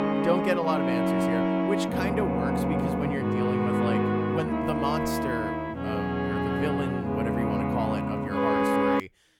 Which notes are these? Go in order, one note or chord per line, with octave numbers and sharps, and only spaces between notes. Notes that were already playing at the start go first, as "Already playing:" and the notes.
Already playing: D#3 G#3 C#4 G#4 D#5
F#3 C#4 E4 A#4
D#2 C#3 F#3 B3
G#2 D#3 G#3 B3 F#4
D#2 D#3 A#3 E4
E2 B2 F#3 C#4 G#4
E2 C#3 G#3 B3
G#3 C#4 G#4 B4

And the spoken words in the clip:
don't get a lot of answers here, which kind of works because when you're dealing with like when the monster uh, or the villain, whatever you want to call it, of your horror story